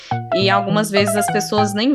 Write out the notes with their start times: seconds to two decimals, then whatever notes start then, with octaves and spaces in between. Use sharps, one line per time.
0.11 A#2 F#5
0.32 E5
0.41 A#2
0.51 F5
0.70 E3
0.96 A2 D#5
1.07 E5
1.17 F5
1.28 E3 F#5
1.58 A2 G5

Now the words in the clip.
e algumas vezes as pessoas nem